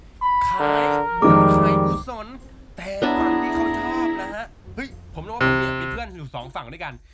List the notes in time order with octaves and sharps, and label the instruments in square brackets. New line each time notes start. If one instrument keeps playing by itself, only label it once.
[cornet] B5
[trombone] D3 [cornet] A#4
[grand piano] F2 D#3 G#3 [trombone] G3 [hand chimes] D6
[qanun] B3 D4 E5 [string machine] E4 [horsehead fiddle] G#4 A#5
[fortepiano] C3